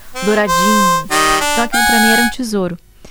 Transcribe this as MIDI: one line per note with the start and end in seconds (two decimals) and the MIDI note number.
0.15 0.39 60
0.47 0.97 72
1.11 1.38 51
1.11 1.38 55
1.11 1.38 75
1.41 1.62 62
1.74 2.26 78
1.74 2.26 80